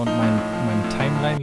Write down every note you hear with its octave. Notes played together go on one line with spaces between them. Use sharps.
F3 D#4
A2
A2
F3
F3
A2
A2
F3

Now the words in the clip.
und mein, meine Timeline